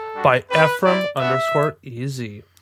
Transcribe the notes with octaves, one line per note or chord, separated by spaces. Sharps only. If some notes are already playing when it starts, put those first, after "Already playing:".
Already playing: A4
G3 D4 F#4
C4 G4 B4
G3 C4 E4 G4 D5
B3 D4 F#4 E5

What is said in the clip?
by Ephraim underscore easy.